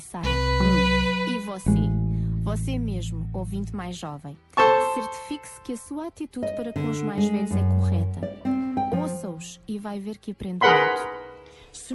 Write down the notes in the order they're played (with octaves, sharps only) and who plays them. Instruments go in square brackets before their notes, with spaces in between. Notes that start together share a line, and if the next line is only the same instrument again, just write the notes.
[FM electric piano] C2 [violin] B4
[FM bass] F#3
[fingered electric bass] A1 G#3
[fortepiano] A4 C5 A5 C#6
[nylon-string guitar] D#5
D3
G#3
F#2
D5
C4
G5
F3
[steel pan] G#4 A#4 B4 F#5 B5 C6